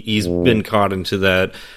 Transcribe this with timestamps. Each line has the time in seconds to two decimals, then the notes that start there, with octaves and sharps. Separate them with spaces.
0.18 F2